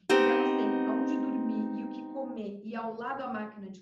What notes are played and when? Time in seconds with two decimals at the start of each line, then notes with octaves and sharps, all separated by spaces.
0.09 B3 C4 D#4 G4